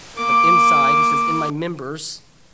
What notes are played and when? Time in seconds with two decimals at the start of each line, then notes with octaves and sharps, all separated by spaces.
0.16 A#3 D6